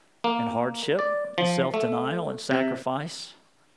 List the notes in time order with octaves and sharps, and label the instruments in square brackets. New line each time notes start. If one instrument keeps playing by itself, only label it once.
[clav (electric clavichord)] A#3
D5
F3
A3
C3